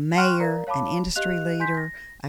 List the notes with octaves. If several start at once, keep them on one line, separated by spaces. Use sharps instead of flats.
G5 C6 C#6 F6 F#6
A#4 D5 F5 A#5
C#5 F5 A5 B5 D6
G4 D#5 F5 F#6 F7
G#5 C6 G6 B6
A#6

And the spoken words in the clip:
mayor, an industry leader, a